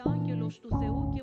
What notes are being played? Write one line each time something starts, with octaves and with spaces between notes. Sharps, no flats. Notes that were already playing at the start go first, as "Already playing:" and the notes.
A#2 E3 D4
G1 D2 A2 C#4